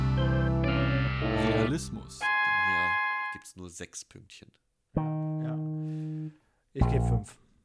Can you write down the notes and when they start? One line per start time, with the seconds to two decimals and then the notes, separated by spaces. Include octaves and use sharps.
0.18 E3 C5 G6
0.64 C3 C#4 D5 F5
1.21 A2 D#4 A4
2.21 G#5 C6
4.97 D#3
6.81 A#1